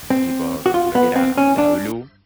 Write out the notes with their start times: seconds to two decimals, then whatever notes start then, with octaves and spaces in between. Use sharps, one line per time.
0.10 C4
0.66 F#4
0.74 F4
0.95 B3
1.16 C4
1.38 C#4
1.58 D4